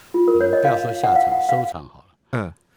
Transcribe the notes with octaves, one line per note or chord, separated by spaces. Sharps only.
F4
A#4
C#5
D#5
F5
F#5
F5
F#5
F5